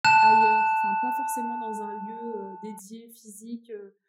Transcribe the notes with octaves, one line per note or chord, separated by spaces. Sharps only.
A5 F#6 E7